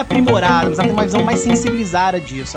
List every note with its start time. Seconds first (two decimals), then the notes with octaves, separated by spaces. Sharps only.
0.11 F3 B3
0.28 A#2 A#4
0.45 F3 B3
0.63 F#2
0.81 F3 A#3
0.98 F#2
1.15 F3 A#3
1.33 F#2
1.50 F3 A#3
1.67 A#4